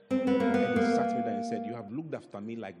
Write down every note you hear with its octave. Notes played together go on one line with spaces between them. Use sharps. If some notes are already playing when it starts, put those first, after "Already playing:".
C4
B3
A#3
B3
A#3